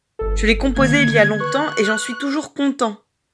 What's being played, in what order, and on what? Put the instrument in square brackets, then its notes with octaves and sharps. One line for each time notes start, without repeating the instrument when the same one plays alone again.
[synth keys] G1 A4
[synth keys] D3 D#3 A#3 [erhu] G#6
[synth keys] B4 C#6 [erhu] F#6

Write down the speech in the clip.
je l'ai composé il y a longtemps et j'en suis toujours content.